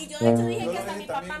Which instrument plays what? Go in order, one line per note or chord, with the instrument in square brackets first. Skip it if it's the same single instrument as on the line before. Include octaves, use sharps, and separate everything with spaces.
[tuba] A#2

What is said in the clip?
Y yo de hecho dije Yo que hasta mi papá también.